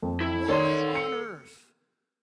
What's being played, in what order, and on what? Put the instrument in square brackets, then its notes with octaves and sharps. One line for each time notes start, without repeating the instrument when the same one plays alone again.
[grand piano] F2
[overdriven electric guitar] E4
[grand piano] D#3 C#5 D5 [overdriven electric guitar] A4 C6
[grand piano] C#7